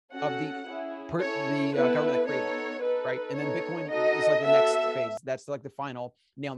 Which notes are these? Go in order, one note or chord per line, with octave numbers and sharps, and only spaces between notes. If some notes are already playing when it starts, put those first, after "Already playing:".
C#4 F#4 A4 F#5
C#4 E4 G#4
C#4 E4 A4 C#5
B3 E4 A4 B4
B3 D#4 A4 C#5
D#4 A4 B4
B3 D#4 A4 C#5
D#4 F#4 A4 D#5
B3 F#4 A4 E5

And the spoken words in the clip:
of the per, the uh, government that created it right and then bitcoin is like the next phase that's like the final nail in